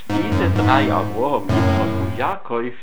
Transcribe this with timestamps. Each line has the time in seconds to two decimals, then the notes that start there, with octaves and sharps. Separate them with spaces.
0.10 G#2
0.32 F#2
0.56 G#2
1.49 F#2 A2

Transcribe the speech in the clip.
diese drei, Abraham, Yitzchak und Jakob,